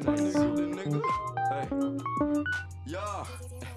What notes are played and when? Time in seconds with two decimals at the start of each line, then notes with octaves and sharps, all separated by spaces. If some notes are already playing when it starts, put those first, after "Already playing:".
0.08 D4
0.35 D4
0.85 D3
1.04 C6
1.37 G5
1.71 C#4
2.06 C#6
2.20 D4
2.46 F#6